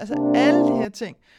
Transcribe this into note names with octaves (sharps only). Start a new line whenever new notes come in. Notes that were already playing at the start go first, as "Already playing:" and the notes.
C3 A#3 D4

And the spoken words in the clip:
Altså alle de her ting.